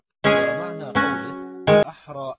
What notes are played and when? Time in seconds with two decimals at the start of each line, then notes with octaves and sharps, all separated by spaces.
0.24 G#3 C#4 G#4
0.95 F#3 C#4 F#4
1.67 D#3 G#3